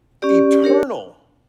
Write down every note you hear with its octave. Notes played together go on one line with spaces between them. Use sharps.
C#4 G4 D5
D4 G4 A#4 C#5